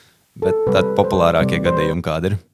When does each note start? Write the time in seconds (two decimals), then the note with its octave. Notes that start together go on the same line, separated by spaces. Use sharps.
0.42 A4
0.67 C3 G3 B4
1.04 C5
1.40 C3 G3 D5
1.66 C5
1.77 B4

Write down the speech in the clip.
bet tādi populārākie gadījumi kādi ir.